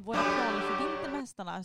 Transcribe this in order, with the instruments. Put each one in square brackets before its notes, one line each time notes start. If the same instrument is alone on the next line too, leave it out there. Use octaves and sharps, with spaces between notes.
[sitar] F#3 G3 A3 [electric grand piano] D4 C#5 [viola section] G4 [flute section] D6